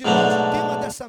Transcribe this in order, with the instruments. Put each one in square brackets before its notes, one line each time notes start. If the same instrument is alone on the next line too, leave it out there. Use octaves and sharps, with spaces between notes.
[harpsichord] G#2 B2 F#3 A3 D4 A#5